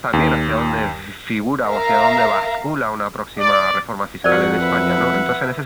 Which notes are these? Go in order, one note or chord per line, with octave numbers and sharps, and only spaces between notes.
D#2
A#4 E5 F5 A#5
D5
F2 F#4 A#4 C5 D5 F#5
B4 E5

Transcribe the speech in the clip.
también hacia dónde figura o hacia dónde bascula una próxima reforma fiscal en España, ¿no? Entonces, en ese